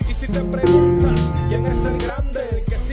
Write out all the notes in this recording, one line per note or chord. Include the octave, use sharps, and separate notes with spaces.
F3 G#3
F1 F3
D#2 D#3
F1
D#2 D#3